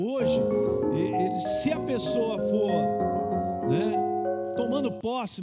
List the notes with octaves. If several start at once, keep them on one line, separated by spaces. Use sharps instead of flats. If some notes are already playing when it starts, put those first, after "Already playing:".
D#2 D#3 C5
G#2 G#3
A#2 A#3 G#4
F#2 F#3
A#2 A#3 D#4
G#2 G#3 F#5
C2 C3 D#5
A#1 A#2
F#4
C2 C3
D#3
C#2 C#3 D#5
G#2 G#3 C5
G#2 G#3 F5
G#2 G#3
F#2 F#3 F5
G#2 G#3
F#2 F#3 F5
G#2 G#3 F4
F#5
C#5
G#2 G#3 C#5